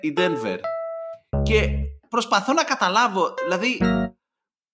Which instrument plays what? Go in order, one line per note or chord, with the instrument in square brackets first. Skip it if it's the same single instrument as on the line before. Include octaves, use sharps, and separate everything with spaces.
[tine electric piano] A4
E5
C#2
[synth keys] C5
G#1 F#3 A#3 E5 F6 A#6